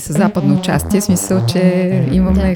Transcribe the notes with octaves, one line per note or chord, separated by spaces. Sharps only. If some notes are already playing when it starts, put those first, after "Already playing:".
G#3
G3
F#3
E2
G#3
G2
A#2
F3
C3
B1
D2